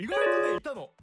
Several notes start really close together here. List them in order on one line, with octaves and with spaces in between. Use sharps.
C#5 G#4 D5 F4